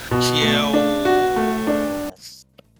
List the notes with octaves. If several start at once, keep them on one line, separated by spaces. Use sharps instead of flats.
B2
A3
D4
F#4
A3
D4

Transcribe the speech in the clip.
que é o